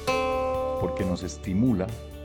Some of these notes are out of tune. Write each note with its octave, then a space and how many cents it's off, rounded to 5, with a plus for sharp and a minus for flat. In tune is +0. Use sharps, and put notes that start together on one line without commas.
C4 -15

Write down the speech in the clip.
porque nos estimula